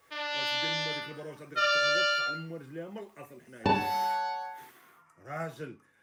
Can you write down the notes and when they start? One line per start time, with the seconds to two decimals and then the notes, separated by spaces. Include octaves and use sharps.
0.13 D4
1.57 D5 F6
3.66 C#5 F#5 A5